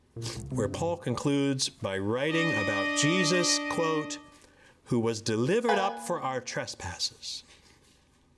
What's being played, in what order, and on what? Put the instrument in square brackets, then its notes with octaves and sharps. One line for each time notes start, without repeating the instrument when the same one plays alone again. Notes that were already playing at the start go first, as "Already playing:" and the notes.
[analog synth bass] A#2
C#2
C3
G2
[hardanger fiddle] D4 D#5
[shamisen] A#3 B4 G#5